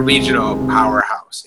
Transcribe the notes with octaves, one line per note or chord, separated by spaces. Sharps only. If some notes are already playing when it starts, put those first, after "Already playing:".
Already playing: C3
C#2
C#2
D#3
C3